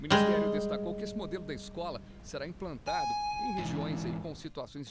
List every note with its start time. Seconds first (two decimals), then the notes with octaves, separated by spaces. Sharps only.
0.10 G3 G#3
2.88 G#5
3.58 G#2 E3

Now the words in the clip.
Ministério destacou que esse modelo da escola será implantado em regiões aí com situações